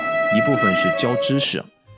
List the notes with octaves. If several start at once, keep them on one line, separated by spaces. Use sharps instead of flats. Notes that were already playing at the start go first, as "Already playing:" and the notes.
Already playing: E5
E5
C#5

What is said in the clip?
一部分是教知识。